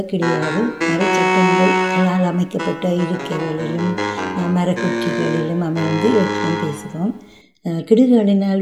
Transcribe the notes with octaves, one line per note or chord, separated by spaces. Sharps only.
B2
D#3
E3
F#3
E3
E3
B2
C#3
F#3
E3
A#2
G#2
G#2
F#2
F#2
A#2
G#2